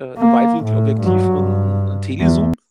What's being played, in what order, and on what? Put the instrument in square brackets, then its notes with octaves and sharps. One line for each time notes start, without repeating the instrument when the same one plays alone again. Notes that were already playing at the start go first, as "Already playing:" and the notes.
[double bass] A#3
A2
G2 F#3
G2
E2